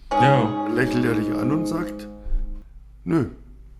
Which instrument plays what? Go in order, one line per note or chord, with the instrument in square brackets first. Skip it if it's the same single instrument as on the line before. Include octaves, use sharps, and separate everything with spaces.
[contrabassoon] G#2 [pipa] C#4 G#4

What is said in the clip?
Ja. Dann lächelt er dich an und sagt, nö.